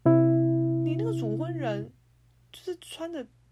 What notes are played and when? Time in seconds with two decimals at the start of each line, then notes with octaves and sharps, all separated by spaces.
0.06 C3 E4